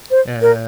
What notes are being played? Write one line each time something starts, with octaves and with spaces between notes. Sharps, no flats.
C5
A#4